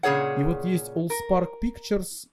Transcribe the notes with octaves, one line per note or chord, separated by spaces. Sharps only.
A#2 C#3 G#4 C#5 F#5
A#4